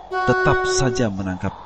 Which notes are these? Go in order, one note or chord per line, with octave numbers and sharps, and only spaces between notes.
F#4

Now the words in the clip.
tetap saja menangkap